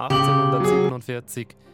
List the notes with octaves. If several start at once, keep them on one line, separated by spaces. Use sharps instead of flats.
C#3 G4 F#7
F#3 G#4